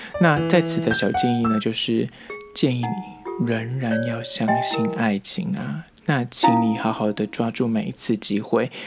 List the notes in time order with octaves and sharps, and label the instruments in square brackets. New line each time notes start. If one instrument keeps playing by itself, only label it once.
[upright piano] D5
E3
G6
F#5
E6
[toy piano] G#4
D#4 F#5 A#5
F4 G4 A4
C#5 D5
G4 D#5 E5 G5 G#5 C6
E4 A#4
C#4 D#4 E4 F5 A#5 D#6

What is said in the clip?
那在此的小建议呢，就是建议你仍然要相信爱情啊。那请你好好的抓住每一次机会，